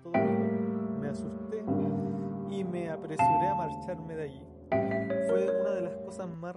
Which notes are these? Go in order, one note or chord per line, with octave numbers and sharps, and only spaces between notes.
A2 G3 A#3 E5 G5
A1 G2 D3 G3 A#3
E1 D2 D3 F5 A5
A1 A2 G3 E5 G5
E5
C#5
A#4
C#5